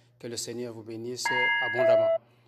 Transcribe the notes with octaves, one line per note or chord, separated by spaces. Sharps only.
A#5 G#6 C7
E5